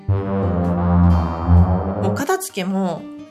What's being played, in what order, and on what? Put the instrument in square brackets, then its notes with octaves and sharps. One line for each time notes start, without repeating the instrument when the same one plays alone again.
[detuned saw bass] G2
F2
F2
E2
F2
F#2
G2
G#2